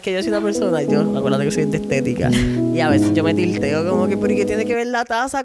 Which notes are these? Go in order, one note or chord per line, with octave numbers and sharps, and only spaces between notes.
E4
B3
G#3
G#3
G#3
B3
B2
E4
G#2
G#3
B3
G#3
B3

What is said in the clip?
que yo soy una persona, yo, acuérdate que soy de estética y a veces yo me tilteo como que, ¿por qué tiene que ver la taza